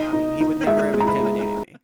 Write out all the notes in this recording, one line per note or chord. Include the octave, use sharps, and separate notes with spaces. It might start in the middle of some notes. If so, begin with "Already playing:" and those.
Already playing: D#4 D#5
D#4
D#4
G#3 E5
G#3
A#5
B5
G#3